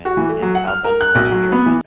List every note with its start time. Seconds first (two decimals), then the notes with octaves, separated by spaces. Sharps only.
0.05 F#4
0.17 E3
0.29 A3
0.42 F#3
0.55 F#5
0.68 F6
0.84 A#4
1.01 F#6
1.15 B1
1.31 F#3
1.52 B3
1.66 E3